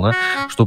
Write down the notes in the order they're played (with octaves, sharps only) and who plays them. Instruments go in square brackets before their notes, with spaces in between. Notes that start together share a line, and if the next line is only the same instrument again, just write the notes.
[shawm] F#4
C#4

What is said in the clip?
да, что